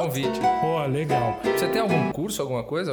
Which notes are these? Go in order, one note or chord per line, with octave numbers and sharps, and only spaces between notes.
A3 F#4 A#4
E4 F#5
G#3 E4 F4 A4 F#5
C4 E4 F4 G4 A4 A#4
D2 E3 G3 B3 F#4 G#5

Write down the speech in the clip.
o convite. Pô, legal. Você tem algum curso, alguma coisa?